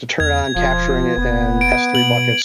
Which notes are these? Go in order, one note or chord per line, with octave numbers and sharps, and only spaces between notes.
E2 G#6
E1 F3
F1 B3
D7
B2 F#7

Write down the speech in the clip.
to turn on capturing it in s3 buckets